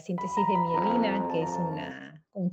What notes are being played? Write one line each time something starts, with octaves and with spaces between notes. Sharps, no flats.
B5
A#5
B5
F2 A#5
A#5
F2 A5
A#5
A5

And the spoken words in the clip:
síntesis de mielina, que es un